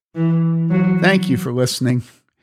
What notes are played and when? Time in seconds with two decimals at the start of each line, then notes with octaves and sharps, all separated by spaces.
0.15 E3
0.70 F#3